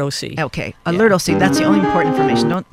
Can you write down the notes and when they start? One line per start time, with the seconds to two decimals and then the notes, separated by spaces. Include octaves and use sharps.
1.28 G2
1.40 C#3
1.56 D#4
1.71 D4
1.83 G#4
2.04 C4
2.17 G4
2.29 A#2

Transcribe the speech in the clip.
OC. Okay, alert Yeah. OC. That's the only important information. Don't